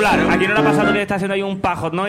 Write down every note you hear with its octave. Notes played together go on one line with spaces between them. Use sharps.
G1 E4 F#4 G#4
D3 C#4 F4 G#4
D2 C5 C#5 F5